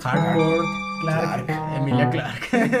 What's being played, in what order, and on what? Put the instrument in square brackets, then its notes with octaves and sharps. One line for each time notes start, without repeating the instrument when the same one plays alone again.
[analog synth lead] E3 [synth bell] G3 G#5
[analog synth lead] D6
D#3
B2